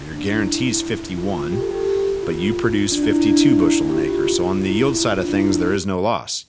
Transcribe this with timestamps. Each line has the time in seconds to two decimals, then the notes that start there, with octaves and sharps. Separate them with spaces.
0.13 D4
0.31 E4
1.18 F4
1.52 G4
1.62 A4
1.71 G4
2.22 F4
2.92 D4
3.03 E4
3.16 E4
3.27 D4
3.61 E4
3.90 G4
3.97 F4
4.66 E4
5.01 F4
5.24 D4
5.36 E4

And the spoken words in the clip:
Your guarantee is 51, but you produce 52 bushel an acre. So, on the yield side of things, there is no loss.